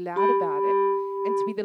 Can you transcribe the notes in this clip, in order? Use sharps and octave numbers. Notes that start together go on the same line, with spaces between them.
G4 B5